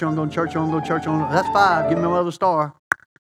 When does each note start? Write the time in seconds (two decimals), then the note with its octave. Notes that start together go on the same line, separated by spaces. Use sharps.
0.05 F1 F5
0.31 F2 D3
0.47 F#5
0.57 F1 G5
0.69 G#5
0.82 F2 D3 G5
0.95 F#5
1.07 F1 G#5
1.20 A5
1.33 F2 D3 A#5
1.45 A5
1.58 F1 F5
1.71 E5
1.84 F2 D3 D5
1.97 D#5